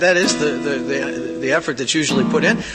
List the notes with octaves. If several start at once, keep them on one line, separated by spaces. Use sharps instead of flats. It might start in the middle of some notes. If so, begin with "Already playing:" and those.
E3 B3 E4 F4 B4 D#5
D3 D#3 F3 G3 G#3 A#3